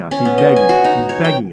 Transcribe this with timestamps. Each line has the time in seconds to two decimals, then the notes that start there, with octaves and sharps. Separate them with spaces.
0.11 C#4
0.25 B3
0.38 D#5
0.56 G#5
0.69 F#4
0.84 D#4
1.09 C#5
1.24 G5